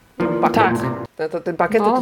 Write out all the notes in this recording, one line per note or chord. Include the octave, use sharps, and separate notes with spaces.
E3 F3 A#3 F4 A#4 D5
A2
A#2
C3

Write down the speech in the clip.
bucket. Tak. No, to, te buckety No.